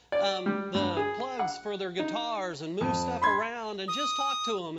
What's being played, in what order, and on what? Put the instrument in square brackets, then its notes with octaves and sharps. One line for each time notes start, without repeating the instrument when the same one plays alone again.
[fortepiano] D5
G3
G2
G#4
F#5
D#4
[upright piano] F2
B5 C6 G#6
[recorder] D#6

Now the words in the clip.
um, the plugs for their guitars and move stuff around and just talk to them.